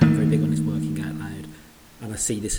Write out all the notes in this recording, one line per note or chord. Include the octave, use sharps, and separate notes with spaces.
D#3 A3 A#3